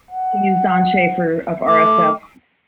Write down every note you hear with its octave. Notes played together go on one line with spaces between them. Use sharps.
F#5
A3 D6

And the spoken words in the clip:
to use Don Shaffer of RSF's